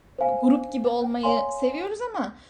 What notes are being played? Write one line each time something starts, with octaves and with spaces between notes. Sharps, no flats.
C5 F5 G#5
C#5 F5 G#5 C6